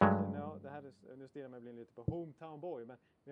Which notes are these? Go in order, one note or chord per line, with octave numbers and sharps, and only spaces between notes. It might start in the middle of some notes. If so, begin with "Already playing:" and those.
G2 F#3 G#3 A3